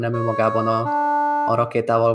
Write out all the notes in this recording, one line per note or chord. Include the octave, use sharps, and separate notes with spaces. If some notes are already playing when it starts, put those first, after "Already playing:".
C#5
D4